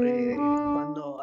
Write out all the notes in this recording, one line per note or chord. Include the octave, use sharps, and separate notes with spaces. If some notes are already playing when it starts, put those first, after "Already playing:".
Already playing: B3
D4